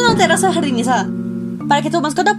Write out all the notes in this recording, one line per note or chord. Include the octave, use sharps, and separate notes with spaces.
A#2 F#3